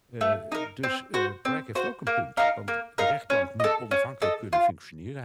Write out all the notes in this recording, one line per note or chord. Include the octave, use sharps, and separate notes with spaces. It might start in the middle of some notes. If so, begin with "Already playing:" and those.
A3
D#4 A#4
C4
F#4 C5
C4
F#4 C5
A#3
D#4 A#4 F5
A#3
D#4 A#4 F5
C#4
A4 D#5
C#4
A4 D#5
F4